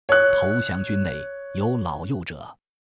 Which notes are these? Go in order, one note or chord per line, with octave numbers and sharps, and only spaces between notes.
C#5 F#6